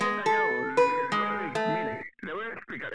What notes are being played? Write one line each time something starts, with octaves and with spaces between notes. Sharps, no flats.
G#3
A4
B4
G#3
A3